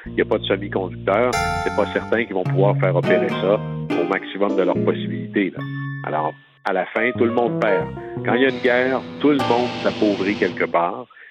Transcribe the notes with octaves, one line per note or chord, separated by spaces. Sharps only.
A#1 A#2
F#1 E2 A4 F5 G5
F#2
G2
C#3
A#2 F#3 A3 F#4 D#5
D#2 A#3 A#4 C5
D4 F4 G4 G#4
C4 C#4 E4 A4 B4 D5
A#2 F3 G#3
C#3 C#6 A6
D#5
G#2
C#5
E3
A#4
C2
F4
B2
B3
E3 F3 B3
A#2 G#3 A3 D4 G4